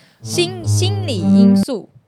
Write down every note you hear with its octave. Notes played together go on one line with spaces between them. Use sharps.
A2
G#2
G3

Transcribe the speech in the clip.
心心理因素